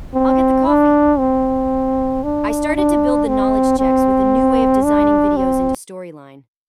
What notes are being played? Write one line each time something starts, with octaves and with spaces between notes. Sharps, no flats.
C4
D4
C4
D4
D4
C4
C4
D4
C4